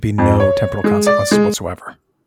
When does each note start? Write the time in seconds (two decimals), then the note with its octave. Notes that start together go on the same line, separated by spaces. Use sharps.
0.18 F2
0.40 C#5
0.84 G#3
1.06 D5
1.31 G#3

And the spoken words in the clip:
be no temporal consequences whatsoever.